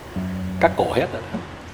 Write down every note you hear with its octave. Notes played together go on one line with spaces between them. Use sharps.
F#2